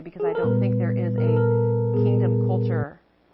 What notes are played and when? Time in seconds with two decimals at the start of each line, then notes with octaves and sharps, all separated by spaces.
0.20 G#4
0.27 A4
0.35 A#4
0.43 A#2 G3 B3 B4
1.18 A#2 G3 B3 A#4
1.27 A4
1.36 A#4
1.94 A#2 G3 B3 G#4